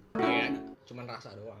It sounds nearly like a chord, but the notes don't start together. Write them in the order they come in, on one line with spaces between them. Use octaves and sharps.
A3 F#4 E4 C#4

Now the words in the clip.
Iya nah, cuman rasa doang.